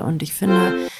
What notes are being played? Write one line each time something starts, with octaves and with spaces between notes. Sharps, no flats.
C4 F4 A4 C5